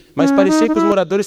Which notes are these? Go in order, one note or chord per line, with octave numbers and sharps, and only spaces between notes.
C#4
D#4
D#4
E4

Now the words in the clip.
Mas parecia que os moradores